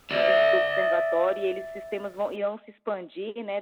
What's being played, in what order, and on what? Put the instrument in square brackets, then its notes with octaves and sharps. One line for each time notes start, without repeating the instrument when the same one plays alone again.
[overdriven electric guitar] D5 E5